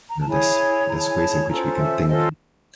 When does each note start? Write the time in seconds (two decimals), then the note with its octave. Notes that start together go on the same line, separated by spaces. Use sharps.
0.09 A#5
0.19 A5
0.28 E4 G#4 C#5 G#5
0.88 E4 G#4 C#5 A#5
0.98 A5
1.08 G#5
1.18 A5
1.48 C#4 F4 A4 C5 A#5
1.78 E5
2.07 C#4 F4 A4 C5 D#5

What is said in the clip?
you know there's there's ways in which we can think